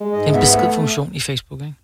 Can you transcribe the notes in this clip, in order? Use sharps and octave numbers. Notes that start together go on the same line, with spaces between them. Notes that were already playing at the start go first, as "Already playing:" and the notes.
Already playing: G#3
G#2 D#5
B3 E5
A3 E5